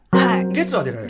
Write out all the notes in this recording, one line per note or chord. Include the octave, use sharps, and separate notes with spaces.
F#3 C4 A#4 C5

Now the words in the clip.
はい、月は出られる。